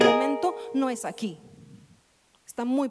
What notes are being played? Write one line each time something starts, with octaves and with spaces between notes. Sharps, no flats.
G#4 A#4 D#5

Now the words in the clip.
momento no es aquí. Está muy